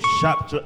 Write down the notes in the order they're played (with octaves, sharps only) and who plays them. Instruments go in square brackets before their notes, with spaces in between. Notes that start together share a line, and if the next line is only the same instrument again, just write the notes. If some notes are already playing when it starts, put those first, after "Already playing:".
[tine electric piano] C#6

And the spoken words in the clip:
chapter